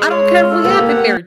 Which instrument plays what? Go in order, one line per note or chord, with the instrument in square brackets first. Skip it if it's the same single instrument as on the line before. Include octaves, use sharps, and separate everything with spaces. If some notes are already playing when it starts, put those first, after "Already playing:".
Already playing: [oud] G#3
[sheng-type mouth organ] C#5
F4
A4
[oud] B3
[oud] A#3 [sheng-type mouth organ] G4
[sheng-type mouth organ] F#5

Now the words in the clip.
I don't care if we have been married